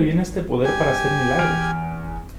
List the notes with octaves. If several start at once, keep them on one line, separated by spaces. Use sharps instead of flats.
G2 G4 G#5
E2 F6 D7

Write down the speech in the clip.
viene este poder para hacer milagros?